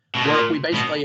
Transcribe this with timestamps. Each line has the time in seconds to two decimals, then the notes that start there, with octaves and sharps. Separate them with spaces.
0.15 B2
0.24 A#2
0.74 B2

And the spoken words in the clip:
where we basically